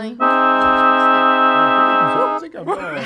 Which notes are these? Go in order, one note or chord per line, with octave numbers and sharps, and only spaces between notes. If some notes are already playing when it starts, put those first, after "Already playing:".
C4 D#4 G#4 E5